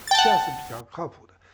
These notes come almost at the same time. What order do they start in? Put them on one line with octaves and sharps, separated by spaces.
A6 G5 A5 F#5